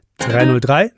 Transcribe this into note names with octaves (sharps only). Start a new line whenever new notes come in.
F2 C#3 G#3 C4
C4
D#4